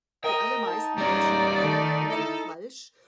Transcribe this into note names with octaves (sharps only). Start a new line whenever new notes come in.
A#4 D#5 G5
D#4 A5
G3 C#4 D5 A#5
D#3 A3
E4 A4